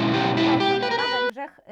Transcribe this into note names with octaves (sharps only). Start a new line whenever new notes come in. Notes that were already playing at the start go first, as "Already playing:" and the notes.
Already playing: B2 G#3 C#4 E4
G4
E4
G4
B4
A#4
B4